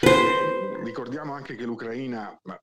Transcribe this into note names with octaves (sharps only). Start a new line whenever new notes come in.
B4 C5